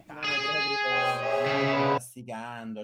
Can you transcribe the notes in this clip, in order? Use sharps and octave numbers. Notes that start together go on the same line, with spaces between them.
G#4 G#5
C5 C#5 G5
G#4 C#5 E5
C#3
D3 G#4 B4